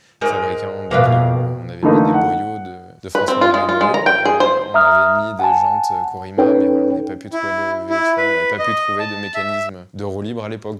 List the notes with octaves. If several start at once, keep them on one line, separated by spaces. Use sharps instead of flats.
G#2 G#3 A#4
F2 B2 A#3 B4 F5
D3 E3 A3 A#3 D4 D#4
F#5
B4
C4
F4
G#3
F4
G#3
A#5
G5
G#4
C5
E5 A#5 D#6 F6
F#5 G#5 A5
C#4 D#4 A4 B4 C#5 G5
E4
E4
B4
D#5
A5
E5